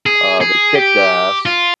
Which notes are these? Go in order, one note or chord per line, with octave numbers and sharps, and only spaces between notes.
G#4
G#4
G4
F4